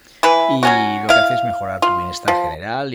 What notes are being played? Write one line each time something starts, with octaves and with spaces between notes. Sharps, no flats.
E3 B4
F#3 C#4 F#4
E4 F5
F4
F3